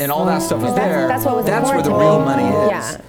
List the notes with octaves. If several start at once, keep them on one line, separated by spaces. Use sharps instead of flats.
F#3
E4
A2
B3
F#3
E4
A2
B3
D#3
C#4
G2
G#3
D#3
C#4
G2
G#3